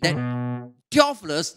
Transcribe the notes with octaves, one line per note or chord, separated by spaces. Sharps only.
D#3
D3
B2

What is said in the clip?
that Theophilus